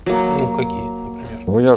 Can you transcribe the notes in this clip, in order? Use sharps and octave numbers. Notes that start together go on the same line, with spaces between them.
F#3 A#3